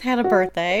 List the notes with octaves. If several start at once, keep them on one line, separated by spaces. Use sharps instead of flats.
F#4